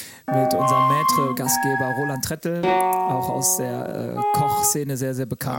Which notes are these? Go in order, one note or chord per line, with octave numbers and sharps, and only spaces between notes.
C4 F#4 D#5 G5
C6 C#6
B3
G5 A#5 G#6
F#3 A#3
G#4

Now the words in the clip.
mit unserem Maitre-Gastgeber Roland Trettel, auch aus der äh, Kochszene sehr, sehr bekannt.